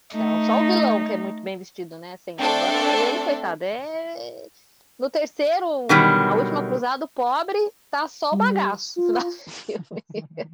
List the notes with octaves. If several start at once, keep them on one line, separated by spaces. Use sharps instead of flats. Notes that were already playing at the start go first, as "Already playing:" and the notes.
A3 D#4
A3 C4 D4 A4
B2 D3 D#3 F#3 G3
G3
F4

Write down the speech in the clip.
Então, só o vilão que é muito bem vestido, né? Sempre. Agora, ele, coitado, é. No terceiro, a última cruzada, o pobre tá só o bagaço no final do filme.